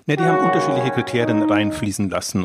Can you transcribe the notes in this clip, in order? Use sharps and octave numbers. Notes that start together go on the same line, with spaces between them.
D#2 C#3 F#3 F#4
C#4
D#4